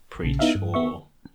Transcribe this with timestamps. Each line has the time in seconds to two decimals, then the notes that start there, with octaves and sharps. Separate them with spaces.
0.23 A#1 C#3
0.39 B3 D#4 E4 E5 F5
0.55 G2
0.74 B3 E5 C#6